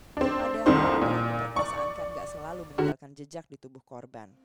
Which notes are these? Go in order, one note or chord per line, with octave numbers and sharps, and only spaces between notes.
C4 D4
C2 F2 D#3 C5
A#2
D5 C#6
D3 F#4